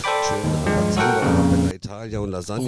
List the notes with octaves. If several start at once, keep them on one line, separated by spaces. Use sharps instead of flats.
A4 C5 D5 G5 B5 D6
D#2
G2 F3 G#3
F#4 A4 A#4 F#5 G5
F2 A#2 C#3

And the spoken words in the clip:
schön Rambazamba, Bella Italia und Lasagne.